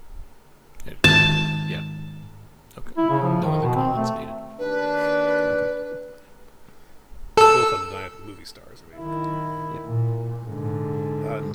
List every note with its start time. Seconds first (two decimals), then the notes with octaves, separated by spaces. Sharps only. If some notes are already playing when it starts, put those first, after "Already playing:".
1.04 G#2 D#3 A5
2.97 E4
3.10 C#3
3.22 F3
3.43 D#3
3.63 B2
3.76 C4
3.95 A3
4.59 D#2 D4 B4
7.37 A4 E6
8.97 D#3 E4
9.86 A#2
10.46 G#2 D3